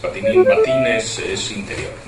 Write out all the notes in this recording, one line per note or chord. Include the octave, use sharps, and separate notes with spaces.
C#5
F#4
C5
A4
E5